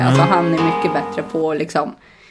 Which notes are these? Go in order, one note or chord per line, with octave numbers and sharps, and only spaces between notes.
C#4 G#4 C5
G2 G#3 B3 A#4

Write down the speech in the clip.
Alltså han är mycket bättre på att liksom